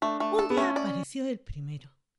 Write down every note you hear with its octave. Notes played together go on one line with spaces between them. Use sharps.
A3 D4
A3
A4
B3
A3 C#4
D5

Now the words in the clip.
Un día apareció el primero.